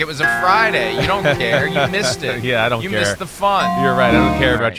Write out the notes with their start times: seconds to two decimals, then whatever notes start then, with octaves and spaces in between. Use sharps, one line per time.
0.23 A#2 F3 G4 G#6
3.60 F#3 F5 C6
4.07 D2 D#4